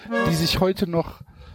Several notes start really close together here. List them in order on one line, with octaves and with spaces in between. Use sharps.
A#3 C#5 G3